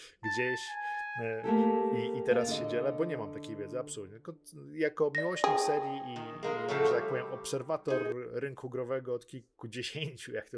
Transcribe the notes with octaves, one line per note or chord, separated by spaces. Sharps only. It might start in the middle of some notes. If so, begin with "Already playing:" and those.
A5
G#5
A3 A#3 G4 A4
A#3 F4 G#4
D3 D#5
D5 A#6
G#4 G5
D#3
G#3 A#3 A#4
C#3 F3 F#3 A3 A4 C#5
G3
D#4 G#4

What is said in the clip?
gdzieś. I, I teraz się dzielę, bo nie mam takiej wiedzy, absolutnie. Tylko jako miłośnik serii i, i, że tak powiem, obserwator rynku growego od kilkudziesięciu, jak to